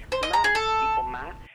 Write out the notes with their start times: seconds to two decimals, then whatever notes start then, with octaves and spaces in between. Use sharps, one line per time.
0.12 C5
0.23 D#5
0.33 A#5
0.44 G#4
0.55 A4